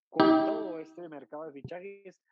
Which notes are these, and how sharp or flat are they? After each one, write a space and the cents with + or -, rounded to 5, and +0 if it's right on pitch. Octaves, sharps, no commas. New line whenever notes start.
D#4 +45 G4 +0